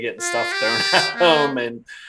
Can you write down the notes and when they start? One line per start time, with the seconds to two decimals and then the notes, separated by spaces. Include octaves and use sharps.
0.21 F4
0.52 G4
1.17 A#3